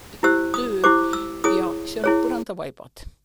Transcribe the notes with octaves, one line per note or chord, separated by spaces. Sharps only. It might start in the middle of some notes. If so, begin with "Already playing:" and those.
E4 G4 C5 E6
D#6
E4 G4 C5 D6
E6
E4 G#4 C#5 D#6
E4 G#4 C#5